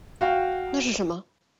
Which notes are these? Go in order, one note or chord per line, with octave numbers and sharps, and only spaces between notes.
F#4 F5 G5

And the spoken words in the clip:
那是什么？